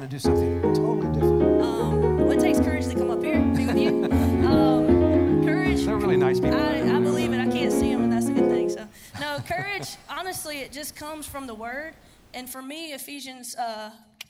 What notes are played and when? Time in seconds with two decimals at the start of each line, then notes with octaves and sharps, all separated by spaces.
0.24 F2 F4 G#4
0.63 D#3 G#3 F#4 A#4
1.01 D#2
1.21 F4 G#4
1.40 C#3 F3 G#3 D#4 F#4
1.59 F4 G#4
1.79 D#2 A#4
1.91 G#4
2.02 F#4 A#4
2.18 C#3 F3 G#3 D#4
2.26 C#4
2.35 B3 D#4
2.49 C#4
2.56 F2 B3
2.95 F3 G#3
3.24 D#4
3.33 F2 A#3 C#4
3.73 F3 G#3
4.11 F2 A#3 C#4
4.32 F#4
4.41 F4
4.49 D#3 G#3 B3 D#4
4.88 F2 F4
5.01 D#4
5.13 C#4 F4
5.27 D#3 G#3
5.66 C#2
6.04 B2 F#3
6.43 C#2 B3 D#4
6.82 B2 F#3 A#3
7.13 B3
7.20 A#2 A#3
7.46 B3
7.59 F3 G#3
7.72 A#3 C#4
7.97 A#2 A#3
8.26 C#4
8.36 F3 G#3 B3